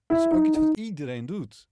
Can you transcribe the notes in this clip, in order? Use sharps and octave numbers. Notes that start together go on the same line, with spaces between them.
E4
D#4
D#4